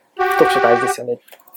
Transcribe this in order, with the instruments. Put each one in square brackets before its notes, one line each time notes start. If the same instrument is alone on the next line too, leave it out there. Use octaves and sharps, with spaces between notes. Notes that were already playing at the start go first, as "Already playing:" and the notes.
[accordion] F#4 G4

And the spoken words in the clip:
読書大事ですよね。